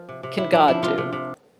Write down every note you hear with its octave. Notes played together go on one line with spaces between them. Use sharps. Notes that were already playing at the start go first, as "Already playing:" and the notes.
Already playing: F3 F4
C3
C3
C3 E4
F3 D4
F3 E4
C3 F4
C3
C3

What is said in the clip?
can God do?